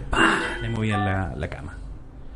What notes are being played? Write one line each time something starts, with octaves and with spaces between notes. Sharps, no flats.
E4 G4 A5 F7
F4 B4 F#6 B6 G7
F#5 D6 A6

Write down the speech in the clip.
¡pah! le movían la, la cama.